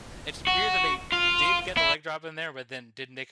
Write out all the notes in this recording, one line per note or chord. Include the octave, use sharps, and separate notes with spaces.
F#4
F4
E4